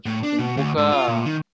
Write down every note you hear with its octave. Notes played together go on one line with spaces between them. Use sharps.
A2
D4
B2
D2
G#2
F4
A#2
D#3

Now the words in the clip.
Tipo, com pouca,